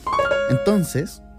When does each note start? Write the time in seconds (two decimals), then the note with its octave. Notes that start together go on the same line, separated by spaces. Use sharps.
0.07 C6
0.13 C#6
0.19 C#5
0.25 F6
0.31 C#5